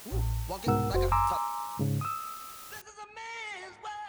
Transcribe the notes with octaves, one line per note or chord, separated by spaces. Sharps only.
C2 G#2 B2 A#4 F#5 E6
F#4 C5
G#5 A#5 C6 D6 E6
G#2 C#3
D#6 E6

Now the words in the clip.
Walk it like I talk.